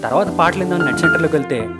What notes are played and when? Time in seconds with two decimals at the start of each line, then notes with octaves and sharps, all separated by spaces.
0.11 B3
0.29 D4
0.46 D3
0.63 D3
0.80 A3 F6
0.98 E3
1.04 F6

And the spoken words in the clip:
తర్వాత పాటలు ఏందో నెట్ సెంటర్లోకి వెళ్తే